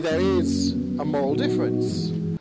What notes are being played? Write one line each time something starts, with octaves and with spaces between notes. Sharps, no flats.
F2 D3 F#3 A#3 C#4
D3 F#3 B3
A#2 F#3 B3 D#4 F#4
G2 E3 G#3